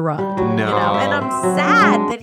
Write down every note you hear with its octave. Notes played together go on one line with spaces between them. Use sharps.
G3
F#3
C5
E5
C4
F#3
D4
G#3